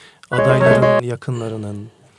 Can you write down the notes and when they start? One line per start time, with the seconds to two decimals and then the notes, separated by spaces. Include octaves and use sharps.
0.33 B4
0.38 G#3 C#5
0.50 G#3
0.60 F#3 C#5
0.66 A3
0.71 G#3
0.82 G#3 C#5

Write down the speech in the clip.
adayların, yakınlarının,